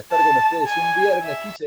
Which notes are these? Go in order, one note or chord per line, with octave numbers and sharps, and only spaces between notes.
A5
G#5
E5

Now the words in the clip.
estar con ustedes un viernes 15